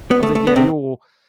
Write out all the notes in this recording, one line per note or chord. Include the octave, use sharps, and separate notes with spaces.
B3
A3
A3
B3
C3 C4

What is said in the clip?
az egy ilyen jó,